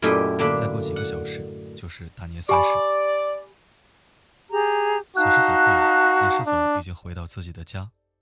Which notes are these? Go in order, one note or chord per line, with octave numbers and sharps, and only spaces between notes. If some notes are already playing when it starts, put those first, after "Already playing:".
F#2 A#2 A3 E4 G4 D#5
A2 D3 A#3 D4 B5
F#5
G4 D5 G#5 B5
G4 G#4 A#5
D#4 F#4 F5 A5 F#6
D4